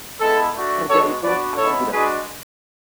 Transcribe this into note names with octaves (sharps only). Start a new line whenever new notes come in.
G#3 B3 E4 A4
A3 D4 F#4
G#3 B3 F#4 A4 C#5
B3 D4 F#4 B4 D5
G#3 B3 E4 A4 C#5
G#3 D4 F#4 G#4 B4